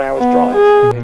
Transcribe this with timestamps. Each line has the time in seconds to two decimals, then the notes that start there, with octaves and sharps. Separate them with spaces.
0.18 B3
0.55 G#4